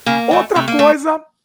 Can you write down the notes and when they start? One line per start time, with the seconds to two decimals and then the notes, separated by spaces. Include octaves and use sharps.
0.06 C#3 A#3
0.31 E3 A3
0.55 C3 A3
0.68 A#3
0.79 A3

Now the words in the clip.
Outra coisa